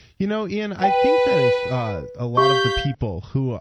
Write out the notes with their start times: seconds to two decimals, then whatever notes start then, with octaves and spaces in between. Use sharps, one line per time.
0.83 B4 G5
2.37 G4 F5 C#6 G6 B6